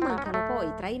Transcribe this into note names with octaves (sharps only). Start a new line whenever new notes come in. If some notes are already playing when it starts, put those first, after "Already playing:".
C4
F#3
C#4
D#4
A3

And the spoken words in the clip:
mancano poi tra i